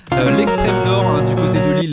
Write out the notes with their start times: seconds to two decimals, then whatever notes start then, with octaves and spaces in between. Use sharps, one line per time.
0.12 C#3 F4
0.19 D#4
0.26 G#3 C#4 F4
0.47 F#3 A#4
0.58 G#4
0.66 A#2 F#4 A#4
0.84 A#2
1.01 F#3
1.20 A#2
1.37 F#3
1.56 F#3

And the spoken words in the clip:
euh, l'extrême nord hein, du côté de l'île.